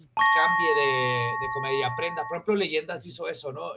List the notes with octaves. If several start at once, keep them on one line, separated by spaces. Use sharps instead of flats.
A5 C#6 A#6